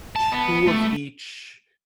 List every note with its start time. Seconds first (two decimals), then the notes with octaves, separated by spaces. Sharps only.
0.16 A5
0.32 B3
0.67 A3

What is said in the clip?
two of each